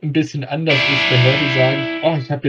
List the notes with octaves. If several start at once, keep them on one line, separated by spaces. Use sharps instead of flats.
E4 D5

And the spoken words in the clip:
ein bisschen anders ist, wenn Leute sagen: „Oh, ich habe